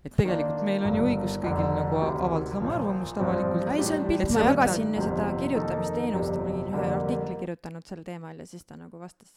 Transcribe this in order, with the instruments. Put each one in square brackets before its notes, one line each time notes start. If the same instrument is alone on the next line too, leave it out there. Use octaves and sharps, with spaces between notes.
[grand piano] D#3 A#3 D4 F4
G1 G2 D#3
F1 F2 D3
D2 C3 D#3
A#1 A#2 F3
A1 G2 F3 C4 F4
A1 A2 G3 D4
G2 D#3 A#3
G1 F2 C3
F2 D#3 A#3 D#4 A4
G1 F2 C3 G3
F2 D3 G3 A#3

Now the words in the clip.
et tegelikult meil on ju õigus kõigil nagu avaldada oma arvamust avalikult. ei, see on pilt, ma jagasin võtad... seda kirjutamisteenust ja ma olin ühe artikli kirjutanud sel teemal ja siis ta nagu vastas